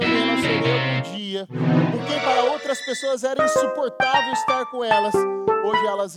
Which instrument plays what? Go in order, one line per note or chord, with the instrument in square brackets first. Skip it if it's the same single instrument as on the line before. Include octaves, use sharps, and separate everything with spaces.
[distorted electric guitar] F#2 E5 [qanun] B2 E4
[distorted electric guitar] C4 C6
[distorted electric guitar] C#3 F3 [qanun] G#3 C#4 A#4
[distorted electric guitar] C3 C4 [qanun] F5
[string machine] B2 D3 E3 B3 C4 D#4
A#4 C#5 E5 F#5 D6
A6 B6
[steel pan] D#5
C5
G5
A#5
A5
D6
A5
G4
A4
B5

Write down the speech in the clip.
eu me relacionei algum dia, com quem para outras pessoas era insuportável estar com elas, hoje elas